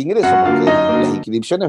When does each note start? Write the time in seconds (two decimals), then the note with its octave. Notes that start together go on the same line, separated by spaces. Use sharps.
0.23 F#2 F#4 F#5
0.45 D3 F#3 A#3 F4 F5
0.67 F#2 D#4 D#5
0.89 D3 F#3 A#3